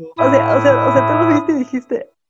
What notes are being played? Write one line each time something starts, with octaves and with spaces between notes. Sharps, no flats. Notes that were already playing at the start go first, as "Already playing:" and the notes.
A2 E4 D#6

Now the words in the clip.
O sea, o sea, o sea, tú los viste y dijiste,